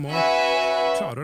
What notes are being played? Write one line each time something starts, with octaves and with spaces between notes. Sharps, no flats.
C#4 F#4 B4 E5 G#5